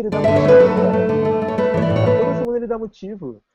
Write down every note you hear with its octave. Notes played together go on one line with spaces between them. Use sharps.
D3 D5
D3 E5
C#5
A3 B4
F#3 A4
A3
A3
D3
A3
A3
C#5
A3 B4
E3 C#5
D5
A2
C#5
A3 B4
E3